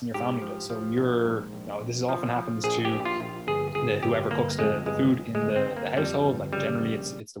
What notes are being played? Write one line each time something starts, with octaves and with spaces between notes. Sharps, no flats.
G#2 G4
F3
F3
A#1
G#2
A#1
A#1
F3
F3
A#1 G#4
G4
A#1
F4
A#1
G1 G#4
G1 G#4
G1 G4
G1 A#3
F2 G#3
G1 G#3
G1
G#3
G1
C4
G1
A#3
F2 G3
G1
C#3 G3
A#1